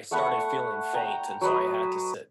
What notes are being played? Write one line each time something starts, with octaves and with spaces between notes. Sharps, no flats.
A3 F#5 B5 C#6
G5 A#5
F#3 B4 D#5